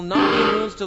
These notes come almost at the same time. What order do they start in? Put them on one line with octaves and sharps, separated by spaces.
D4 G4 G#4 A#4